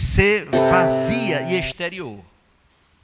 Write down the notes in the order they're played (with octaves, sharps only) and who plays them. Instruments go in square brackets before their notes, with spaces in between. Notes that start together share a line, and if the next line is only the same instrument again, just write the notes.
[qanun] C3 A4 B4